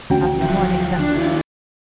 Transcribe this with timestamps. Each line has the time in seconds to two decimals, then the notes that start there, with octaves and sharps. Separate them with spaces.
0.10 D2 E3 C#4 F#4 G5
0.42 F3 F#3 E5
1.00 D4
1.16 D#3 E4 F4